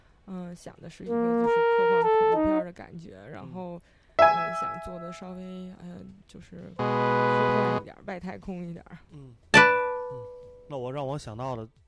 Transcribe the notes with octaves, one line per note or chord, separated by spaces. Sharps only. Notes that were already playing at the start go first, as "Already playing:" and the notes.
A#3
A#4
A4
D#4
E5 G#5
B2 G#3 B4
B4 D5 A5